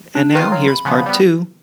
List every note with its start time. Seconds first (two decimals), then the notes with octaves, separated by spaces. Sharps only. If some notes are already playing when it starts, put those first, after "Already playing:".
0.15 D4
0.35 D#3 F4 B4 C7
0.52 F#3
0.68 B5
0.85 C#3 F3 B3
1.06 G3 B3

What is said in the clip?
And now here's part two